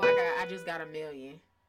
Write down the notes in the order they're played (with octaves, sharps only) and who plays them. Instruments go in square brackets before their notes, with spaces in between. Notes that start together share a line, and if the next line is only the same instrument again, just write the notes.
[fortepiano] B4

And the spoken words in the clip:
I got I just got a million.